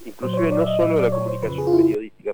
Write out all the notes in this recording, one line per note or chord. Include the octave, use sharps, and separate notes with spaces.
A#2 F#3 C5
C5
C#5
D5
E5
D#5
A#2 F#3 E5
D5
C#5
C5
F2 C#3 F3 B4
G#4
F4
E4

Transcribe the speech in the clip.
inclusive no solo la comunicación periodística.